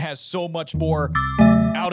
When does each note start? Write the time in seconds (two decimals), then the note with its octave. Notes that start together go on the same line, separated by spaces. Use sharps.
0.74 E2 D#3
1.15 C2 D6 E6 A6
1.39 E2 C#3 F#3 A3 E5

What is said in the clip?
has so much more out